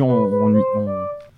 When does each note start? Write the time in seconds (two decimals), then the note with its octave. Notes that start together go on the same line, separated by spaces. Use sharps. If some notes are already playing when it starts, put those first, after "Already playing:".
0.08 B4
0.31 B4
0.54 C5
0.87 D5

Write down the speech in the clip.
On, on, on-